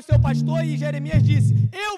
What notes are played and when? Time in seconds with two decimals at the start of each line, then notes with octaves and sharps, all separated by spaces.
0.11 D#2 A#2
0.24 D3 A#3
1.13 A2 C3 D#3 G#3